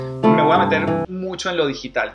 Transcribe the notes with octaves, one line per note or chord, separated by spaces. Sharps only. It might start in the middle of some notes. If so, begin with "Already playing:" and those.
Already playing: C3
F3 A3 E4
G2
E3